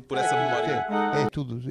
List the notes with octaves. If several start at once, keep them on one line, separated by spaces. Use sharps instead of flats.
A4 E5 F#5 G#5
G#3 D#4 A4 F#5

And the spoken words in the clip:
por É essa tudo- memória? É, é tudo.